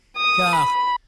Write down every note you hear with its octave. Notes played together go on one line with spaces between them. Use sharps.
D#6
B5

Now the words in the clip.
car